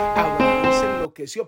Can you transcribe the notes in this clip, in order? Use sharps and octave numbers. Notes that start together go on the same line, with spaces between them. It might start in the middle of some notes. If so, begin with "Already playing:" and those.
Already playing: G#3 G#4
G#3 G#4
C4 C5
C4 C5